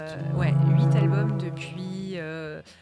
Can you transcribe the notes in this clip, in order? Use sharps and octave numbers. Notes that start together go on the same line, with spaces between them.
C#3 E3